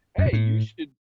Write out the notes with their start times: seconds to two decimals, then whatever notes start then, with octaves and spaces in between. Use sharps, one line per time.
0.18 F#2
0.26 B2
0.33 A2